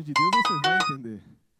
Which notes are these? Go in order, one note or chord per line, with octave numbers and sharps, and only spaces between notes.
C6
B5
D#6
F#4
D#6